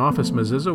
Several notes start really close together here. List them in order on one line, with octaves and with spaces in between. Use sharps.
B3 A3 F3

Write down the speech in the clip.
office Mezuzah,